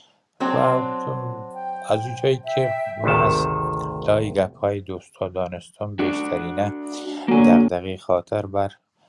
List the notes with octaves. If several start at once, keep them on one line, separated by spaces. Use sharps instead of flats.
F#3 C4 D4
G5
E5 G5
G#1 D2 C3 D#3 A5
D4 F#4
D3 F#3 A#3 G#5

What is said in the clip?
و از جایی که من از لای های دوستا دانستم بیشترینه دغدغه خاطر بر